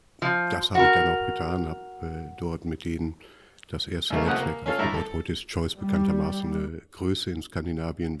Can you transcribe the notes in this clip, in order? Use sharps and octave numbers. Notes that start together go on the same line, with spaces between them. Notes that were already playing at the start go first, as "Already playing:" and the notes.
F3
F#4 A#4
C2 D#3 A3 A#3
C#2 C3 F3 A3 F#5 D#6
A#3
C#4 F4 A4
G2 D3 A3 E4 A4 A#5
A4
G3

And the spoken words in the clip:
das habe ich dann auch getan, habe äh, dort mit denen das erste Netzwerk aufgebaut. Heute ist Choice bekanntermaßen eine Größe in Skandinavien.